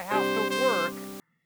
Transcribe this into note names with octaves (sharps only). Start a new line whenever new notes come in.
C3 G3 D4 G4 C5
C5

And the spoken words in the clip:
have to work